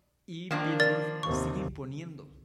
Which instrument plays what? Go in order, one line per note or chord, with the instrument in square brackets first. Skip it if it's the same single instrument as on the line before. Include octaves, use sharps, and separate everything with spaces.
[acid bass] D#3 [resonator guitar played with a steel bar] F3 A#3 D4
[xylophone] A#4 D5 A6
[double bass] D#2 C3 [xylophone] C#6